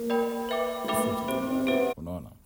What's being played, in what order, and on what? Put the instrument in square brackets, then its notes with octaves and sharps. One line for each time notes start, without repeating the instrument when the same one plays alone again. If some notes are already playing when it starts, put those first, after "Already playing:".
Already playing: [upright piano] A#3
[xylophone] A#4 D5 G5 B5
B4 E5 G5 B5 D6
[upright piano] A3
[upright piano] A#3 [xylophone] B4 E5 G5 B5 D6
[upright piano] C4 [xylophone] G4 C5 E5
[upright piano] C4
[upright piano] B3 [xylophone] G4 C5 E5